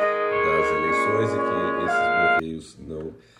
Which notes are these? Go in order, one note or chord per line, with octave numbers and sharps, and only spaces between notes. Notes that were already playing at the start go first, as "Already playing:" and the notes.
Already playing: G#2 D#3 G#3 D#4 D#5
C#5
A#2 G#3 C#4
C#5
A#2 G#3 D#4 F5